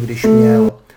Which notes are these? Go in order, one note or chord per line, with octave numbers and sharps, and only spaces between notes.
A3